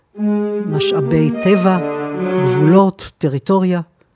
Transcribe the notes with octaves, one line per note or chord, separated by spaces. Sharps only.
G#3
G4
A#3
D#5
D3
F#3